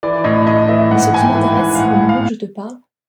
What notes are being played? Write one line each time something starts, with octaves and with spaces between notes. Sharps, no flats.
E3 D5
A2 D#5
A2 D#5
E3 E5
G#2 F#5
E3 G#5
G5
E3
G5
G#2
F5
A2 F#5
A2
F5